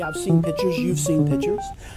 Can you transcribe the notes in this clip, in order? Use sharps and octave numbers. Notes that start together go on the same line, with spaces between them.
F6
F4
E3
D5
B4
B3
D3
C#5
D3
C#4
G#4
G5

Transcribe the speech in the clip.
I've seen pictures, you've seen pictures.